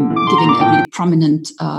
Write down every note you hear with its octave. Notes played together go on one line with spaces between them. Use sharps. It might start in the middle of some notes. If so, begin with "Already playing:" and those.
Already playing: D3
E3
D6
D3 C6
A#5
A#2
D6
A2 G5